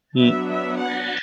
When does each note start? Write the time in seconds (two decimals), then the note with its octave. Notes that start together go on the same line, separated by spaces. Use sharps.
0.18 F#3 B3 D4 E5
0.48 E5
0.78 F#5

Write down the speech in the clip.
Mm.